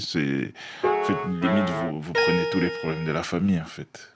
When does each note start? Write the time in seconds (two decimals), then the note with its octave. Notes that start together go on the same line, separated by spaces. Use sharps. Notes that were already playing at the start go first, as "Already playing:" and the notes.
0.83 F#3 A3 F#4 G#4
1.42 A2
2.15 A#4 G#5